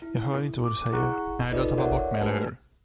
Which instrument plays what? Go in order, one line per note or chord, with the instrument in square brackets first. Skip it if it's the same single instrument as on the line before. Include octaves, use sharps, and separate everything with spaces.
[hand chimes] E4
D6
E4 G#4 F#5 A#5 C#6 F#6
D#4 F4 A4 B4 D5 D#5
G4 A#4 C#5 D5 E5 F#5
A3 D4 F#4 B4 G#5 A5